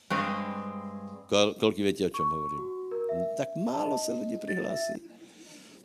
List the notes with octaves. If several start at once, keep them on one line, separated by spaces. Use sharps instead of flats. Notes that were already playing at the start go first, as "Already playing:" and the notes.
G2 G#3 C4
C#6
F#4
A#4
E5
A5
D#5
A6
E5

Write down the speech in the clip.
Kol, koľko viete, o čom hovorím? Tak málo se lidi přihlásí